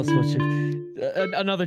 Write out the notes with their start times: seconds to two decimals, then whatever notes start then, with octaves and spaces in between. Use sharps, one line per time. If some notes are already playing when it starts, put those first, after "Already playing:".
Already playing: D3
0.08 E4
0.40 F4
1.20 A4